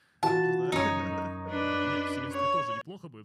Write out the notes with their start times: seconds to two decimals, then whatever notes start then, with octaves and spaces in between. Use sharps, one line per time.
0.23 E3 F4 F#4 A5
0.72 F#2 D#4 C#5
1.49 D4 B4
2.32 C#5